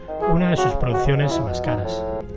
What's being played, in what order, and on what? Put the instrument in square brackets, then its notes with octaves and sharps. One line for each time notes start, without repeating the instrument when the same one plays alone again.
[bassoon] D#3
[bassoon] E3 [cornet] G#4
[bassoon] D#3
[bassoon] C#3 [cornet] F#4
[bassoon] C#3
B2
[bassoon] C#3 [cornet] F#4
[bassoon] B2
C#3
B2
C#3
[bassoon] B2 [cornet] E4
[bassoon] C#3
B2
[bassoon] B2 [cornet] D#4
[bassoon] A2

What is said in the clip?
una de sus producciones más caras.